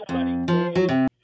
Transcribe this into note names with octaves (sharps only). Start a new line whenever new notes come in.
F2
F3
F#3
C3